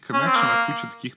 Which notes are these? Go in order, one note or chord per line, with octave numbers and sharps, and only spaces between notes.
C#4
C4
A#3